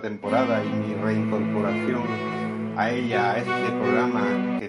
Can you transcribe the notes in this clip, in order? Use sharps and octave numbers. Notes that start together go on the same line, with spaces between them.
A2 E3 A3 C4
F4
F#4
B2 G3 B3 F#4
F#4
F#4
B4